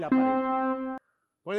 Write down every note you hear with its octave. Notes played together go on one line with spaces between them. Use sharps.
C4